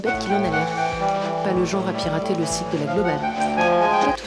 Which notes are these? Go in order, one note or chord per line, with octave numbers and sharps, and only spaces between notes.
A2 F#5
A2 G5
E3 F#5
E3 G5
G3
E3
A2
A2
G3
A2
E3
A2
F3 F5
F#5
D2
G5
D2
G5
F3 G#5
G#3 G#5
G5